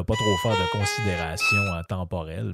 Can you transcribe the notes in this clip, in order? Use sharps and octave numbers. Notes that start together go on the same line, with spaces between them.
B5
A#4
G#4
E6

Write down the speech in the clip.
pas trop faire de considérations temporelles,